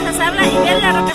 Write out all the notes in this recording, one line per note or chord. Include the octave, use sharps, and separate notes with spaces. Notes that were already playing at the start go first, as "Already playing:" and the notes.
Already playing: D3 F#3 C#4 E4
D3 F#3 A3 C#4
F#3
F#3
F#3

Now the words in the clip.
Les habla Ibel La Roca